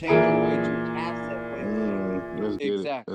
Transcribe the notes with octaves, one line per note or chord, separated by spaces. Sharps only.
A#2 E3 G#4 E5 A#5 D7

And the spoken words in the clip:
change your way bro. to an asset way of thinking. Mm, let's get Exactly.